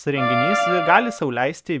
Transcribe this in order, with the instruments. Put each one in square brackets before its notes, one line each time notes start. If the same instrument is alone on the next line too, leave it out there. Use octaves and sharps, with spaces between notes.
[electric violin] D5 F5